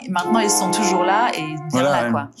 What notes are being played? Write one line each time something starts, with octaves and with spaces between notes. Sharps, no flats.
G#2 F4 A4 F#5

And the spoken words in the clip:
Maintenant, ils sont toujours là et bien Voilà, là, quoi.